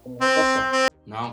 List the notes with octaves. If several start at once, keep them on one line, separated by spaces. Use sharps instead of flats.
C4
C4